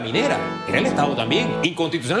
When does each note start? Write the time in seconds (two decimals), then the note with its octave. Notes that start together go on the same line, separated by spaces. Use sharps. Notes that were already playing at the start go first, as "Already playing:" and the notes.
0.11 F#1 F#2 E3 A4
0.67 F#1 F#2 E3
1.24 A1 A2 E3 B4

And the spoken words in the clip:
minera, era el Estado también. Inconstitucional